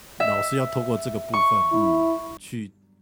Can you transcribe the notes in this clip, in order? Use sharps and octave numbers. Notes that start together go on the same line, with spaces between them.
E5
C#6
E4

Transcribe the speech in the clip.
老师要透过这个部分，嗯，去。